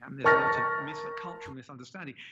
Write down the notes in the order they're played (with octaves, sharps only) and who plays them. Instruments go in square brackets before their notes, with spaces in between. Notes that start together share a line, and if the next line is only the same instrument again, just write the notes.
[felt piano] A#4 A5 C#6 F6 A6 A#6